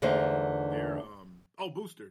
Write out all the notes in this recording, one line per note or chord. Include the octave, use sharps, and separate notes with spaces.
E2 D3 A3 D#4 F4 C5